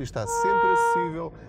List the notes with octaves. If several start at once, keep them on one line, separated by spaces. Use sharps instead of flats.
A#4